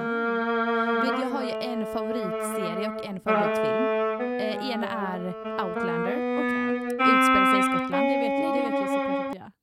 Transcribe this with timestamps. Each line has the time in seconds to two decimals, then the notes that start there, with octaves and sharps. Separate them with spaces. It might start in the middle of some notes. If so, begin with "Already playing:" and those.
Already playing: A#3
1.13 C4
1.21 B3
1.31 A#3
1.40 A3
3.27 A3
3.35 G#3
3.44 A3
4.20 B3
4.52 G#3
4.82 G3
5.02 G#3
5.13 A3
5.45 A3
5.76 A#3
6.06 B3
7.00 C4
7.93 C#4